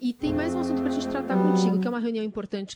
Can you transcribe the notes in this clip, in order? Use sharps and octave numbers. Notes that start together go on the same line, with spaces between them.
F2 A3 C4 G#4
F#3 G3 B3